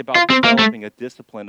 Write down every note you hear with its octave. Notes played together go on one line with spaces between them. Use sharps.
F4
C4
A#3
A3